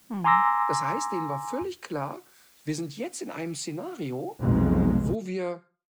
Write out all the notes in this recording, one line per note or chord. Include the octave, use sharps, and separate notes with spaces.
G#5 A#5 C6 D6 E6 A#6
F1 B1 F2 B2 G#3